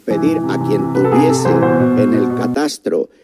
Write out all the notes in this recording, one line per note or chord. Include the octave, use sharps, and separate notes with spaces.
E3
E3
C3
E3
C3
C3 B4
A4
C3 G#4
C3 A4
E3 C5
B2 C5
B2
B2
B2
B2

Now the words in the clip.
pedir a quien tuviese en el catastro